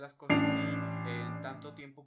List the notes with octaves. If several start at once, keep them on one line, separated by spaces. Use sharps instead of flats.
A1 D4 C7 F7